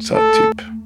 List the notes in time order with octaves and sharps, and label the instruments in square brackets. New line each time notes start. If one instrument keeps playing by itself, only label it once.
[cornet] A4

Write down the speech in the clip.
Så att, typ.